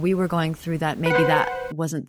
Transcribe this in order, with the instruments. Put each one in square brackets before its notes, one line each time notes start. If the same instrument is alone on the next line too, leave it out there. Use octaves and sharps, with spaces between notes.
[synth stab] B4
F#5
C5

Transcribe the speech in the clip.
we were going through that, maybe that wasn't